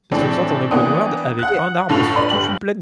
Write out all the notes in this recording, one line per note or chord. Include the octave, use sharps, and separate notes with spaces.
A2 E3 G#3 C4 D4
E3 A#3 B3 D4 G5 D#6
F#5 F#6
G1 A2 D3 F4 C#6 F7
B4 D5 B5
G1 G4 B4 F#7